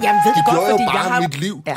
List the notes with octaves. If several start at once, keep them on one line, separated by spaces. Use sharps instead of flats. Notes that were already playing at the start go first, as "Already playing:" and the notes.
Already playing: G#5
F5
F#5